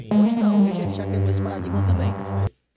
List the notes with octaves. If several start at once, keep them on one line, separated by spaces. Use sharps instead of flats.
G#3
A#3
A#3
G#3
G3
F3
G2
F2
G2
F2
G2